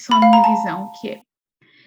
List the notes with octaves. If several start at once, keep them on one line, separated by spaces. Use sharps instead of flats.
B5
F5
A#5
A5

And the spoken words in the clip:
só a minha visão, que é,